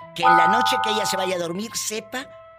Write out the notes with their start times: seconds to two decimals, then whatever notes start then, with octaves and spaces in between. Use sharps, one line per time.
0.22 G5 A5 B5 D#6 E6 F#6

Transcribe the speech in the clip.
Que en la noche que ella se vaya a dormir sepa